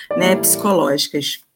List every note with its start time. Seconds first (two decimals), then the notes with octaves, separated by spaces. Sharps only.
0.11 D5
0.21 A2 E3 G3 A#3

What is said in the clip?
né, psicológicas.